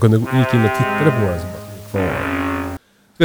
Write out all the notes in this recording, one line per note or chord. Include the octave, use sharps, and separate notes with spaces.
C3
G#2 G#3
G#1 F2 C#4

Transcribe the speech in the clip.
kunde, gick in och tittade på den så bara stod den kvar. Du